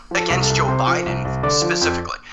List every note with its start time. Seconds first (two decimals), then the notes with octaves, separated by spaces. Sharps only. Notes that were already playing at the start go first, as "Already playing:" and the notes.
0.11 F3
0.17 A4 A5
0.30 C2
0.43 A4 A5
0.50 C2
0.67 C3 C5 C6
0.87 F3
1.06 C2
1.25 C2
1.43 D3 D5 D6
1.62 F3
1.81 F2